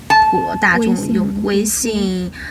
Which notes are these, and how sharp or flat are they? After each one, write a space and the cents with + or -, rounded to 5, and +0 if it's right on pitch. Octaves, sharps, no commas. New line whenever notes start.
A5 -25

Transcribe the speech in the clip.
普罗大众用微信，